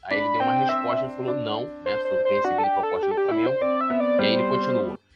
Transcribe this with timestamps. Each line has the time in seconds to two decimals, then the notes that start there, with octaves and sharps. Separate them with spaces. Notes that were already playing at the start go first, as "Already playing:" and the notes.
0.11 D4 B5
0.40 C4 G5
0.69 C4 E5
1.28 D4
1.86 C5
2.05 C5
2.25 C5
2.44 D4 F#4
2.58 A4
2.64 G4
2.83 A4
3.03 G4
3.11 A4
3.17 G4
3.31 E4
3.46 C5
3.61 C4 D5
3.81 E5
3.90 B3
4.00 D5
4.19 G3 C5